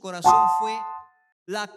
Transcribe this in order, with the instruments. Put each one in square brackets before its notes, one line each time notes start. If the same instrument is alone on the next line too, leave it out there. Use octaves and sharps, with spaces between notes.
[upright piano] F#5 A5 C6 D#6